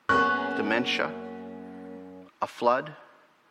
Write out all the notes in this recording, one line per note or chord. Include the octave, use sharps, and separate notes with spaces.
F#2 A#3 B3 C#4 G#4 C#6 F#6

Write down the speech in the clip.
dementia, a flood,